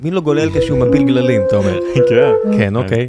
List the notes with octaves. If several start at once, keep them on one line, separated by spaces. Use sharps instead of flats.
E4
B4
C#4
C5
F4
B4
A4
G#3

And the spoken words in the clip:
מי לא גולל כשהוא מפיל גללים, אתה אומר. כן. כן, אוקיי.